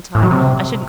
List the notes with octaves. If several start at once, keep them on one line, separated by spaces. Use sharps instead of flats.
A2
F#3
C3